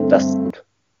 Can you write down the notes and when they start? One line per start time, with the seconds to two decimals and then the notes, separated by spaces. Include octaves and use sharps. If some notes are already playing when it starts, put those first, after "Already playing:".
Already playing: G2 D3 A3 C4 E5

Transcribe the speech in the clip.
Das ist gut.